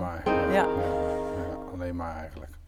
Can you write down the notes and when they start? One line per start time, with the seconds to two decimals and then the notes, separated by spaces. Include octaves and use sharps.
0.26 D#3 C4 D#4 E4 G#4 A#4 F5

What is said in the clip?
maar. Ja, Ja. ja. Ja, alleen maar eigenlijk.